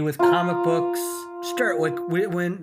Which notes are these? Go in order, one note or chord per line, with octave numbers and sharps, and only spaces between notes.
F4 A#5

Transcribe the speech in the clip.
with comic books. Start like wh- when?